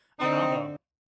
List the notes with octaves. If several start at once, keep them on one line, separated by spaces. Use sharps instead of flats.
D3 C4 D#4